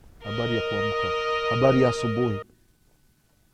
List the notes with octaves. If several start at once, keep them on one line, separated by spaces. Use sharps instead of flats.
A#4 D#5